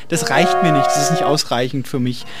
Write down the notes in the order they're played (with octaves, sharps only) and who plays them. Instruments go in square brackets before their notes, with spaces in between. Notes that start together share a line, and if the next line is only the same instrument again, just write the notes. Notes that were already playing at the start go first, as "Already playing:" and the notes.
[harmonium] A#3
[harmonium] F#4 C#5 D#5 [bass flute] F5